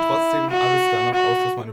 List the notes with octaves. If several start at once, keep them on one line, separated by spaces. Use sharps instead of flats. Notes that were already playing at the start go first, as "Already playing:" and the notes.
Already playing: E4
F#4
F#4